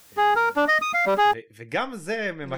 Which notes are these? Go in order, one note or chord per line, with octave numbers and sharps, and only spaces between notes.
G#4
A#4
D4
D#5
D#6
F5
G3
G#4